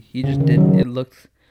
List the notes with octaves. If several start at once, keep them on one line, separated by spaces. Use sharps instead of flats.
C#3
D#3
F#3